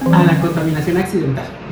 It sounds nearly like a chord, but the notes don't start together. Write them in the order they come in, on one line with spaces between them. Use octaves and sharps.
C4 E3 F#3 C#4 D3